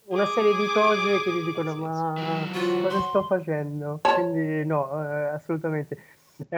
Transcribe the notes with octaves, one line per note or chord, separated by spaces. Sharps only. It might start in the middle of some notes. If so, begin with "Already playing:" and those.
G#4 D6
E3 F#3
F4 F#4 C5 C#5 F#5
C6
C#5 A5